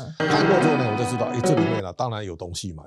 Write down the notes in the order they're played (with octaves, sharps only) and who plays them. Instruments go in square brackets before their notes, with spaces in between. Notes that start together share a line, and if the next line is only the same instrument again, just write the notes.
[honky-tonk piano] D#3
D3
E3
F#3
B3
F#3
E3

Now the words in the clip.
看过之后呢，我就知道，哎，这里面呢当然有东西嘛。